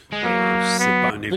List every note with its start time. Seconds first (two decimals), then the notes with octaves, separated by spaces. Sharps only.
0.13 G#3
0.24 F#3 A#3
0.79 B3